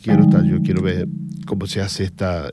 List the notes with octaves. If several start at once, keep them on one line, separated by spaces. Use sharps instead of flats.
D3 F3 G3 G#3 D#4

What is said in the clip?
quiero estar, yo quiero ver cómo se hace esta,